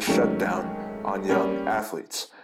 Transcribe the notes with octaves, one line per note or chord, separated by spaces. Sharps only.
G#2 D#3 F#3 A3 C#4
G3 A#3 C#4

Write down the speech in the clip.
shutdown on young athletes.